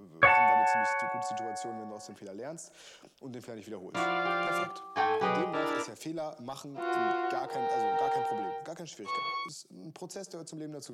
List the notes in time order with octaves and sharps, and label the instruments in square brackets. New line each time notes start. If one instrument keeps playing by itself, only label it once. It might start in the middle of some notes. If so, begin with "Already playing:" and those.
[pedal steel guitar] C#5 F#5 A5
[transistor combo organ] F3 D5 F5 [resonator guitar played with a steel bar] E4 F#4
[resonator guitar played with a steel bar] G4
[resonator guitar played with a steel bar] G#2 A3 G5 [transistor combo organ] G#5
[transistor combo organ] F#3 B4 [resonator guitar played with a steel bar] G4 G#4 D#5
[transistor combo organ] D4 E4 A#4
[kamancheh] F4 F#4
A#4 G5
C#6